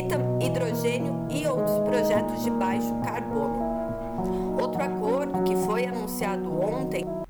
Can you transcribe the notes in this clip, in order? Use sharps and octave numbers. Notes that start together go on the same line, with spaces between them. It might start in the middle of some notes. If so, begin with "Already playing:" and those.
Already playing: B2 F#3
B2
E3
A#3
E3
D#3
G#3
D#4
A#2
A#3
A#2
A#2
A#3
E4
A#2
F#3
D#4
F#3
C#4
F#3
F#3
B3
F#3
D#3
F#3
E4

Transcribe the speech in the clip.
hidrogênio e outros projetos de baixo carbono. Outro acordo que foi anunciado ontem